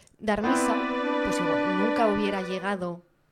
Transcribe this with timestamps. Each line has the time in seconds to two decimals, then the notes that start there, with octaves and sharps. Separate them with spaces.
0.44 B3 C4 E4 B4 D5
1.03 D4